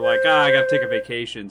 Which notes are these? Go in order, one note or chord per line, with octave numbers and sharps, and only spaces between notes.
C5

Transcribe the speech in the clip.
like, ah, I got to take a vacation.